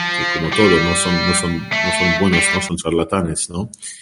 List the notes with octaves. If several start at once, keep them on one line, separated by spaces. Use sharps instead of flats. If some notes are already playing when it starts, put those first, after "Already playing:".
Already playing: F3
G3
A3
G3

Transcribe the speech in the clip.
como todo, no son, no, son, no son buenos, no son charlatanes, ¿no?